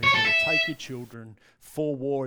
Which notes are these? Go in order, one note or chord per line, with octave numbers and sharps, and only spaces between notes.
C#5
A4
E5